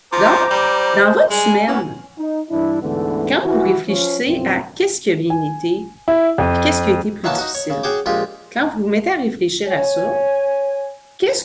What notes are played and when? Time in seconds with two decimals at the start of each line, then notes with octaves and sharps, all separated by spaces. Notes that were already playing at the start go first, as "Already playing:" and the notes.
0.12 F3 C5 A#5 D6
0.50 G3
1.30 G3 G#3 G#5
1.68 E3 B3 C#4
2.18 D#4
2.50 G2 E3 D4 E4
2.82 D2 G#2 D3 E3 A3 B3
3.44 E3 F#4
3.88 F3 C#4
4.27 B1 F#2 F3 C4
5.30 G#5
6.08 E4
6.38 F2
7.24 D#3 E3 F#3 A#3 F#5 A5
7.38 D#4 F#4
7.55 C#5
7.70 C#3
7.83 F#4 G#4 C#5 G5 D6
8.06 A#1 G#3 F4 G4
9.67 C#5 G#5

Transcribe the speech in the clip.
Donc, dans votre semaine, quand vous réfléchissez à qu'est-ce qui a bien été, puis qu'est-ce qui a été plus difficile, quand vous vous mettez à réfléchir à ça, qu'est-ce